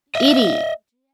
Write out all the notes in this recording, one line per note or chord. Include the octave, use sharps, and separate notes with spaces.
D#5 E5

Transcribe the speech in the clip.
Edie.